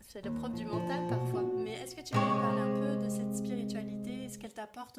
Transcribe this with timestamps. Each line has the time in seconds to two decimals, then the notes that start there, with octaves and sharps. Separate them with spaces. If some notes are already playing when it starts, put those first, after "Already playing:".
0.23 D#2
0.53 F3
0.73 F3
1.09 B2
1.34 F#4
2.13 C3 G#3 C#5